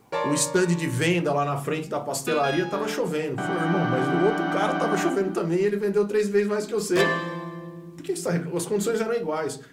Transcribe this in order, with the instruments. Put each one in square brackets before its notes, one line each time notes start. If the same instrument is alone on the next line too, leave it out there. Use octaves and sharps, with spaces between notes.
[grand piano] A#4 C#5 D5 A5 C6
[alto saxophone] B3
G#5
D3
[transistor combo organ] E3 F#3 G3 D4 F#5 G5
[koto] E3 F3 C5 D5 G5